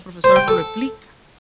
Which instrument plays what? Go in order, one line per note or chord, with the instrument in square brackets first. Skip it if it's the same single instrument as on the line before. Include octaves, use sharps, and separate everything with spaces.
[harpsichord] C5
G5
A4